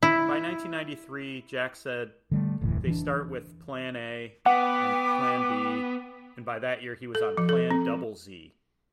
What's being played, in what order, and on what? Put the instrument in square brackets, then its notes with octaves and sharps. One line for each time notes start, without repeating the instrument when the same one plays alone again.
[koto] E4
[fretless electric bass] D3 G3 A3
F1 D2 A2 E3
E3 D4
[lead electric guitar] B3 [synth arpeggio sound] F#5 [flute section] G5 D6
[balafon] A4
F3
A4
C4